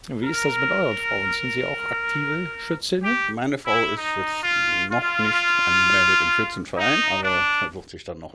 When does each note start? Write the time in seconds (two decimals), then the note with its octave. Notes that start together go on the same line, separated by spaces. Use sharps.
0.22 A#4
3.02 G4
3.66 E4
3.96 D#4
4.42 F4
4.90 F4
6.77 D#4
7.23 D4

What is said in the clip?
Wie ist das mit euren Frauen? Sind sie auch aktive Schützinnen? Meine Frau ist jetzt noch nicht angemeldet im Schützenverein, aber das wird sich dann noch